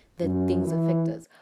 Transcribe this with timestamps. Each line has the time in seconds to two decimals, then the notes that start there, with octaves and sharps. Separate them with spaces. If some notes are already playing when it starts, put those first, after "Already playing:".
0.22 F#2
0.64 E3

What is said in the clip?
that things affect us.